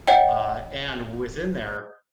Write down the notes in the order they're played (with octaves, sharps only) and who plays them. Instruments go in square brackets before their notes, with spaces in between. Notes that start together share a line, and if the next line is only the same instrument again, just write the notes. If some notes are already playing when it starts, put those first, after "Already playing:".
[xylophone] C#5 D#5 F#5 G5